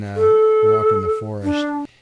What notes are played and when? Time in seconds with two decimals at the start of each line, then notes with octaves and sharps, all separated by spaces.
0.16 A4
1.43 D4